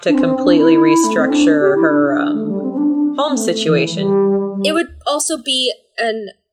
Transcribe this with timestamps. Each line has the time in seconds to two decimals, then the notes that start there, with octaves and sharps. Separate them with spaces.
0.08 D4
0.14 C4
0.43 D4
0.57 E4
1.04 A3
1.17 C4
1.30 D4
1.60 G4
1.75 E4
1.89 D4
2.05 D4
2.19 D4
2.33 A3
2.48 G3
2.63 C4
2.73 C4
2.77 D4
2.92 D4
3.29 C4
3.36 A3
3.65 E3
3.95 G3
4.53 G3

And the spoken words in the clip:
to completely restructure her um home situation. It would also be an